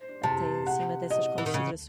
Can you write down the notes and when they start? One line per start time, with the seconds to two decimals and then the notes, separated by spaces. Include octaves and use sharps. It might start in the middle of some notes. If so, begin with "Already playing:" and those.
Already playing: C5
0.23 C3 A5
0.67 F#5
1.10 D#5
1.38 E3
1.46 D#3
1.54 C#3